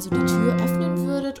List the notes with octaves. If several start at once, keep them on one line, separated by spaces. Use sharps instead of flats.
F3 C4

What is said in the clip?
so die Tür öffnen würdet